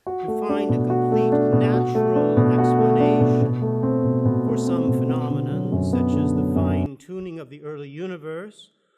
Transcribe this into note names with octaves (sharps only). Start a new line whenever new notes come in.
F#4
A3
D4
B2
F#4
A3
D4
B2
F#4
A3
D4
B2
F#4
A3
D4
B2
B2
A3
C4
B2
B2
A3
C4
B2
B3
D3
F#3
F#2
B3
D3
F#3
F#2